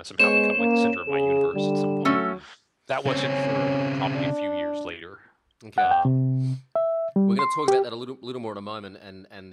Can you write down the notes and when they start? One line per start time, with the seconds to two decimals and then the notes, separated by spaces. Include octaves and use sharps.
0.19 G#3 B3 C5 C#5 E7
0.58 A#3 C#4
1.08 C#3 G#4
1.55 D3 G3
2.05 F#3 A3 C#4 A4
3.07 C#3 C4 C#4
4.16 D4
5.78 F#5
5.91 G5
6.05 C3
6.75 E5
7.16 G3
7.39 C6
7.68 G4